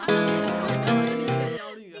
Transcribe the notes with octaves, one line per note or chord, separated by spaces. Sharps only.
E3 G#3
G#2
F2
C3
E3 A#3
E3
C3